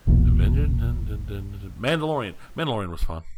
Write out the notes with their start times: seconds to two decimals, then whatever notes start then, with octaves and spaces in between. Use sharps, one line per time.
0.07 E1 B1 E2 A#2